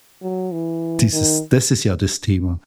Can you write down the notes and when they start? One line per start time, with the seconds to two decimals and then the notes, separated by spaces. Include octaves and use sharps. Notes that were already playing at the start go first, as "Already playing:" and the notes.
0.22 F#3
0.52 E3
1.13 D#3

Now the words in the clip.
Dieses, das ist ja das Thema.